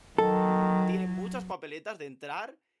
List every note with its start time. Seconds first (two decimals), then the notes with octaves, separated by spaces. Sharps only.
0.18 D#3 F#3 A4